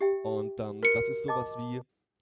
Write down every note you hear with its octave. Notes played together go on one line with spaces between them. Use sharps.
G4 E5 G5
F#4 A#4 C#7
D#5 A5 D6